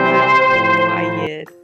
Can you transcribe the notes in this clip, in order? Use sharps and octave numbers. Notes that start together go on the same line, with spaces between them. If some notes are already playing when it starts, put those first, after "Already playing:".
Already playing: C3 E3 G3 C5
A2 F3